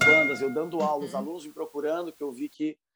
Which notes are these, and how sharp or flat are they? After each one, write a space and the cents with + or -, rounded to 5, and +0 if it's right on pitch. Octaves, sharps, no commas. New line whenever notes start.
F5 +30